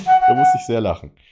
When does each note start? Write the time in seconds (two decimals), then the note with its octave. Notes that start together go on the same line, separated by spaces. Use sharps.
0.07 F#5
0.21 F#5
0.36 F#5